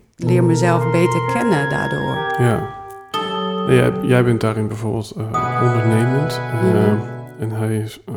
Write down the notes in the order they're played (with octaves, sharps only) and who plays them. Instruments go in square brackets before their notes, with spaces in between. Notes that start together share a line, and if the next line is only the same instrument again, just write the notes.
[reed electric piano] B2 A4 [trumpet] A#4
[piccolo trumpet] C6
[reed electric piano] C4 [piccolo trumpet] G#6
[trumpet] G4
[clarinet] F#3 [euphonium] G4 [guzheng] A4 [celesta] D#6 G7
[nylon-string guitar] B2 D3 [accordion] B4 E5 G#5 [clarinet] F#5 [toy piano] D#6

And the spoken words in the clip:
leer mezelf beter kennen daardoor. Ja. Nee, jij, jij bent daarin bijvoorbeeld ondernemend. Mhm. En hij is,